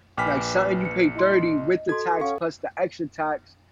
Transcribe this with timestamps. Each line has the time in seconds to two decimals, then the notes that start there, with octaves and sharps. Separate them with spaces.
0.17 A#1 B4 G5 G#5 B5 D6 F6 B6
0.85 C#7
1.15 E4 D#5 C6
1.89 F#4 A4 C6 G#6
2.21 C#4 F5 F#5 C#6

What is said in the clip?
like something you pay thirty with the tax plus the extra tax